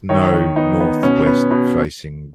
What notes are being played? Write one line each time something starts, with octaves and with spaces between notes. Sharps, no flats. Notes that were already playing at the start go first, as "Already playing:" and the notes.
D#3 C#5
D#3
B3 D#4
B3
B2 C#4
B3
B2